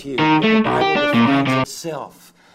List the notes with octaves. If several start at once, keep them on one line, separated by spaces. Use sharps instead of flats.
D#3
A3
B1
G4
D4
A#2
C#3
C3